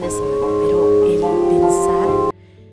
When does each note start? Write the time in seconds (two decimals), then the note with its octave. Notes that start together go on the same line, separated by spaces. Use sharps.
0.01 G#2 C5
0.21 C#5
0.41 G#2 C5
0.63 C#5
0.82 G#2
1.02 G#4
1.22 F3 G4
1.43 G4
1.62 F3 F4
1.83 G4
2.03 G#2 C5